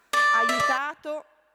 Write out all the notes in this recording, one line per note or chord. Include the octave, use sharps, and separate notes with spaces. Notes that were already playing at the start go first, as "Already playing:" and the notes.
D5
E5
D5